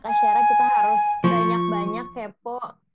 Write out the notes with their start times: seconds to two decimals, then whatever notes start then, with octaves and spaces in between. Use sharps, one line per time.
0.08 G#5
1.24 F3 C#6